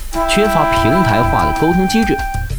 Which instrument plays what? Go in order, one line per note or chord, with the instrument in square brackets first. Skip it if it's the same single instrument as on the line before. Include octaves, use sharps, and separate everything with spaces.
[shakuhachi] E4 [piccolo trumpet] G5